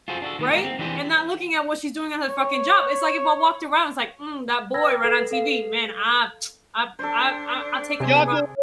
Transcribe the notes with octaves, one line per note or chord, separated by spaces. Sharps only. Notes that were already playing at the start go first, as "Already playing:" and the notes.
F4 F#4 G#4 A4 C5
D4 F#4 A4
D#3 A#3 B3
G#3 F4 A#4
C4
E3 D4 E4 G4 G#4 C5
C#5
B4 G5 B5 E6 G#6 A#6
A4 B4 C7 E7
A4 F5
D4 A4 C5
C3 G#4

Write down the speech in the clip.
right? And not looking at what she's doing at her fucking job. It's like if I walked around, it's like, mm, that boy right on TV, man. I, I, I, I, I take him Y'all around,